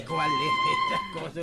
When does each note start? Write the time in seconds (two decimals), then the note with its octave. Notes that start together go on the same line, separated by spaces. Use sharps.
0.12 C6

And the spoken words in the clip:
y cuál es esta cosa